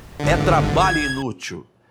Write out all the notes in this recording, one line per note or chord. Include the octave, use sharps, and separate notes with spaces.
G#1 D3
G#6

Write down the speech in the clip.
é trabalho inútil,